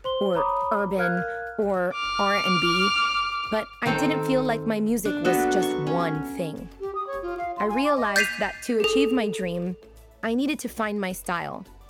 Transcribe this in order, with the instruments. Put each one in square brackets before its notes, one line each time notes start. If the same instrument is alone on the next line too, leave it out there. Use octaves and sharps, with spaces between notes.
[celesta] C5 C6 G7
C#5 A#5 B5 D6 D#6
A#4 F5 F6 F#6 G#6
[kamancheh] D6 F6
[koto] D#3 C4 A4
[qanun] D4
F#3 B3 F#4 A4
C#6
C#4
[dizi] G4
D#6
C#5
F4
F5
C6
G#5
D6
D#5
[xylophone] G6 A6 B6 C7 D#7 F7
G#4 A4